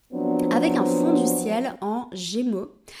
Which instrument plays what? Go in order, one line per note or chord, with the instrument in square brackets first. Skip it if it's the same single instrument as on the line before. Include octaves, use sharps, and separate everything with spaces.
[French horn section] F3 F#3 B3 C4 D4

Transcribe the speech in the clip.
Avec un fond du ciel en gémeaux,